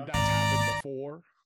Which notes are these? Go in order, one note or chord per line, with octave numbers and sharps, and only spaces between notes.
G#1 D5 A#5